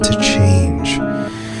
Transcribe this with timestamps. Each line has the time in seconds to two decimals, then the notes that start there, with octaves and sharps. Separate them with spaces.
0.01 G#3
0.20 C#4
0.40 C#3
0.60 C#3
0.80 C#3
1.00 G#3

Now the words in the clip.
to change.